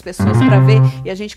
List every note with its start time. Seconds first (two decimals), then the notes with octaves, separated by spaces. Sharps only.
0.20 G2
0.27 G#2
0.34 A#2
0.41 C4
0.48 C3